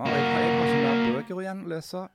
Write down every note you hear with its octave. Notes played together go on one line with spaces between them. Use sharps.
A#3 F#4